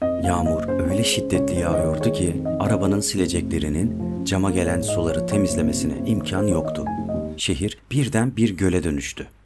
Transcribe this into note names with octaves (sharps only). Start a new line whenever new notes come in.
F2 D#5
F#1
F5
F#1
D#5
F#1
F#2 C5
C4
C#5
G#3
C5
C#3
C#2 C#5
C#2 C5
D#3
D#5
D#3 C#5
G#3 C#5
D#3
F2
D#3 D#5
C#4 D#5
G#3
G#3
F2
F1
F1
F1
F1
F3
F#2
F3
A#3
G#2 C#5
G#2
D#5
A#3
C#5
F3
F#1 C#5
F#1
C3
C3
F#1
D#3
G#3
C5
D#3 C#5
A#3 D#5
F1
G#5
F1
D#5
D#2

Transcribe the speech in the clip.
Yağmur öyle şiddetli yağıyordu ki arabanın sileceklerinin cama gelen suları temizlemesine imkan yoktu. Şehir birden bir göle dönüştü.